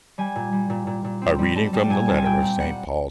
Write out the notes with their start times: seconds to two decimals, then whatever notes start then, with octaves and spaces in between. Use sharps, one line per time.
0.18 G3 G#5
0.36 A#2
0.53 G3
0.70 A#2
0.87 A#2
1.04 A#2
1.22 C4
1.39 G3
1.56 G3 A5
1.73 G3 A5
1.90 A#2 G#5
2.08 C4 A5
2.17 G#5
2.25 A#2 G5
2.42 A#2
2.59 G3 F#5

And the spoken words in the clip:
A reading from the letter of St. Paul